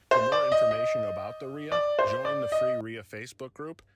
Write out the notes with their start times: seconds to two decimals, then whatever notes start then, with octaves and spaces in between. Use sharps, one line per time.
0.11 C5
0.32 D5
0.52 D#5
0.71 D#5
1.72 D5
1.99 C5
2.25 D5
2.52 D#5